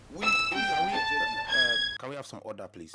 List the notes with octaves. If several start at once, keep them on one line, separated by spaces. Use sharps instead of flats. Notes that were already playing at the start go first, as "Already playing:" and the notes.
E6
G5
A5
G#6